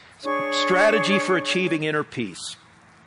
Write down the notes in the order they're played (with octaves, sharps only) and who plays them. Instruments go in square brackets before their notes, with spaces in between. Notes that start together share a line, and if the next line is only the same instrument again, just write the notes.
[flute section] D4 G#4 C#5 C#6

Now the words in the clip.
Strategy for achieving inner peace.